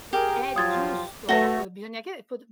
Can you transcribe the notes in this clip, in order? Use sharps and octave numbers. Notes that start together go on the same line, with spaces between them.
G4 G#4 A#4
F3 F#3 F4 D#6 G#6 A6
A3 F#4 B4 C#5 A#6 G7